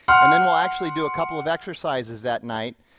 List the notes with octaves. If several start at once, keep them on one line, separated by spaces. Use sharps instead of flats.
F#5 C6 F6